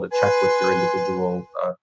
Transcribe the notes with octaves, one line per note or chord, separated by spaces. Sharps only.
B4 G#5 C6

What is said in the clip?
to check with your individual uh,